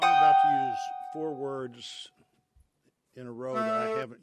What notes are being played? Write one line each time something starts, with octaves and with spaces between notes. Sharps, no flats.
F#5 G5 D#6
A3 E5